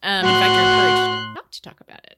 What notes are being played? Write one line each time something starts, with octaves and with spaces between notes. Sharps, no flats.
A2 F#4 C6 F#6